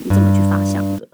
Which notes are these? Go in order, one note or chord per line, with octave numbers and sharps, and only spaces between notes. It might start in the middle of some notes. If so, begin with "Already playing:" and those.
G2